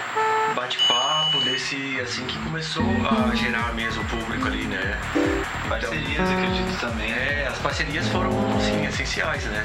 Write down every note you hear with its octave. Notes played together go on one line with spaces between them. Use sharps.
A4
F#7
G#1 F#2 A3 B3 A#5 A#6
A3 A#3 A4 G#5 B5 D6
C#6 B6
C4
D4 E4 G4 B4 C#5 D5
F#3
A2 G#3 A3 C4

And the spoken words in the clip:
bate-papo, desse assim que começou a gerar mesmo o público ali, né? Parcerias, então, acredito também. É, as parcerias foram, assim, essenciais, né?